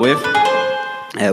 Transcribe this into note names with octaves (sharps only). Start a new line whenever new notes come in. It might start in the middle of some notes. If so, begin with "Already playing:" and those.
D5
A4
B4
G#4
C5